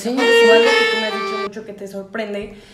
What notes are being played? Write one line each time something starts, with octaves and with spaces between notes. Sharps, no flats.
A#4
A4
G4